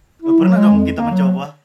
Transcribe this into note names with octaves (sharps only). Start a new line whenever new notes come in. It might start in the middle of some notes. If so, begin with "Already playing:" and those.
E4
F#3
G#3
F2
A#3
F#3